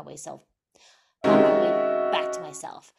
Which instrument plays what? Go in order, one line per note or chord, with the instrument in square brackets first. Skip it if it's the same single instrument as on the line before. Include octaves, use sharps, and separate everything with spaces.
[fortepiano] C3 D#3 G#3 [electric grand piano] C#4 F#4 [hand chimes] D#5 [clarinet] E5